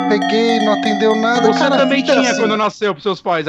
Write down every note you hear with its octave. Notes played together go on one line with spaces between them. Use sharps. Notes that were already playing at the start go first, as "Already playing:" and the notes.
Already playing: F#3 C#4 F#5
F5
F#5
F5
F#5
F#5
F3 C4 F5
D#5
C#5
C#5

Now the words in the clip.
peguei não atendeu nada. Você Cara, também é tinha assim. quando nasceu pros seus pais.